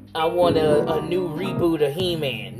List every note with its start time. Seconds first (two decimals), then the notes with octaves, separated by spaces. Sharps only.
0.18 A#4 D7 E7
0.40 E1 G2 C#3 E3 C#4
0.67 E3 F3 G#3 A#3 F#4 B4
0.87 D#2 F#4 G4 A#5 D6
1.07 D4
1.42 C3 A#3 D#6